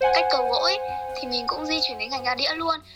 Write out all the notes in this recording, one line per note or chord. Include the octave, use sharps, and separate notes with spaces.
C5 F#5 G#5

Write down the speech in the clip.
Cách cầu gỗ ấy thì mình cũng di chuyển đến gành đá đĩa luôn.